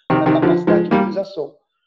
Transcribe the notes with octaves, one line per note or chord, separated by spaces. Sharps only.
C3 D#3
C3 D#3
D3 F3
F3 G#3
G3 A#3